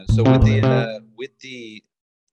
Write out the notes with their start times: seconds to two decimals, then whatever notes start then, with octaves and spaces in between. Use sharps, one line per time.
0.09 A2
0.25 C3
0.42 A2
0.63 C3